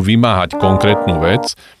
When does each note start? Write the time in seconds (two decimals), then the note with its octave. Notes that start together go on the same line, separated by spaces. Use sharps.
0.53 D4
0.62 G#3
0.71 B3
0.80 G4
0.89 A#3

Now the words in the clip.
vymáhať konkrétnu vec